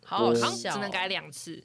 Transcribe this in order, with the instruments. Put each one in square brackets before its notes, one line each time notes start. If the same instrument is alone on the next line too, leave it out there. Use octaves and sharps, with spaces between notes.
[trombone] A#2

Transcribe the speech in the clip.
好好笑，只能改两次。